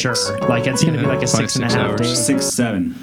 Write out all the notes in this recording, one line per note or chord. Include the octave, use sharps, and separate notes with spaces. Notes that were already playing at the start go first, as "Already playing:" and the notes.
B4
C#5
D2 D3 F#3 C#5
B4
D2 D3 F#3 C#5
C#2 C#3 F#3 A3 D5
D5
E4
D4
C#3 F#3 C#4